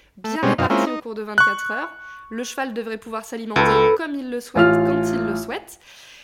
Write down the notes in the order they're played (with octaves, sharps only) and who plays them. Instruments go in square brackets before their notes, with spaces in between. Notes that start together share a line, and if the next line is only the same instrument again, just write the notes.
[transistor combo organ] A3
B2 G3 G#3 C4 C#4
F#2 B2 D#4 F5
G#3 A#3 C4 C#4 E4 F4
D#4
[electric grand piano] C#6 F#6
[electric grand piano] C#2 [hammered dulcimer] A4 B4
[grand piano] A1 F4 F6